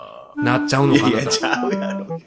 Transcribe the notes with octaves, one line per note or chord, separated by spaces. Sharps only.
D4
E4
A4
E4
B3
G3
E3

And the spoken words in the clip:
なっちゃうのかなと。いやちゃうやろ。